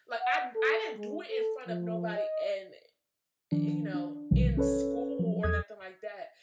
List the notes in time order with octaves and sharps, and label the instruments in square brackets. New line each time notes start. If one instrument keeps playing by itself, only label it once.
[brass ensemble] F#5
A4
G#3
A4
F3
D#5
[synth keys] D#3 F3 D4
D4
B1 C3 D#3 E3 F#3 G3
C#4 A4 B4 C#5
F3 F#3
E2 A4 D#6 G#6